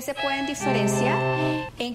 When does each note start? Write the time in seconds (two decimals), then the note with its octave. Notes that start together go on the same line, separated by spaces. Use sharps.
0.16 E5 G#5
0.60 C3 G#3 G4 A5
0.93 C5 A5
1.35 D#4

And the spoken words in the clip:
se pueden diferenciar? En